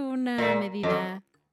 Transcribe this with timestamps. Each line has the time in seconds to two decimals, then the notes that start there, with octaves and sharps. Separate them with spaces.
0.38 A#2
0.83 F2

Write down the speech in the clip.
una medida